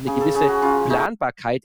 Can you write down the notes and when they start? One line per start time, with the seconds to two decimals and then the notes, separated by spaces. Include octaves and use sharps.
0.07 C#3 G#4
0.21 A4
0.35 C#3 G#4
0.48 F#4
0.62 C#3 F4
0.90 A3 D#4